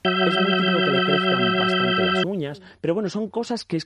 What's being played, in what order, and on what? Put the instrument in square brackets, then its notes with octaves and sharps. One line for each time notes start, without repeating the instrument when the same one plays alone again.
[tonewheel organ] F#3 E5 G6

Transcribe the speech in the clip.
Es muy típico que le crezcan bastante las uñas, pero bueno, son cosas que es